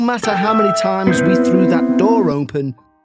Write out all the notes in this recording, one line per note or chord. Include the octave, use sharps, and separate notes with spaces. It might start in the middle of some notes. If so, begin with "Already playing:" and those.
A4 G5
E5 E6
B3 C4 E4 B4 G6